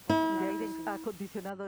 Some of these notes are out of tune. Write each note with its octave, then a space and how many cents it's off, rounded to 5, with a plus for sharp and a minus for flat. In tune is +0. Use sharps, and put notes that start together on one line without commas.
E4 -40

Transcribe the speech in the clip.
poco, de aire sí. acondicionado